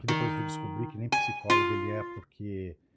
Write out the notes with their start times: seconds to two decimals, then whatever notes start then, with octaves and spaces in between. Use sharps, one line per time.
0.08 D#3
1.12 G#5
1.50 F4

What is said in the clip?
que depois eu fui descobrir que nem psicólogo ele é, porque